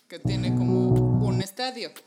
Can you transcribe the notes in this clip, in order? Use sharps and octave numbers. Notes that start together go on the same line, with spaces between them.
B1
B2
F#3
B1
B1